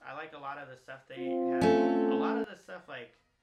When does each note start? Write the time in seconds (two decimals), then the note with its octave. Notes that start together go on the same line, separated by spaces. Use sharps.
1.17 C4 F4
1.61 A3 C#4